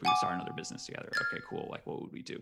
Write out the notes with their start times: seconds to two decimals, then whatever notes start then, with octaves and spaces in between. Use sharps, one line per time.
0.05 F#5 G#5 D6
1.13 F6 G#6 A6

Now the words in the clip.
We would start another business together. Okay cool. Like what would we do?